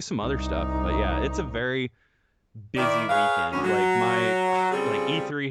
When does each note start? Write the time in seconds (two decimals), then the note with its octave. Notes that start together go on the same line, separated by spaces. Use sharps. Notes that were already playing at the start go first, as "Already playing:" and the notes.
0.20 C2 D#4
2.76 D#3 E4 D5
3.09 G#4 A#4 B4 C#5 F5
3.51 D2 C#4
3.64 F#3
4.72 C#3 G3 C4 F4 G#4 A4